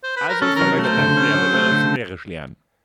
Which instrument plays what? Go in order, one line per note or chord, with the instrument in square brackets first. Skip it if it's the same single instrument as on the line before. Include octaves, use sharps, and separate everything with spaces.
[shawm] C5
B4
A#4
[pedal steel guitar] C#4 [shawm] A4
[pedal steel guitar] F#3 [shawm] A#4
[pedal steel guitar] A3
[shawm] C5
[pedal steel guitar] D3
C#4
F#3
A3
D3